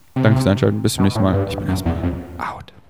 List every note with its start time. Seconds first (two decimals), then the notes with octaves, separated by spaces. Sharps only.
0.16 C3
0.98 B2
1.15 A2
1.33 G2
1.68 F#2
1.85 E2
2.03 F2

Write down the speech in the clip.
danke fürs Einschalten. Bis zum nächsten Mal. Ich bin erstmal out.